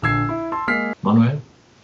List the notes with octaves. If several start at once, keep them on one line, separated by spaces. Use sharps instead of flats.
A#1 D3 E6 G#6 C7
E4
A5 C6 E6
G#3 A#3 F6 B6 C7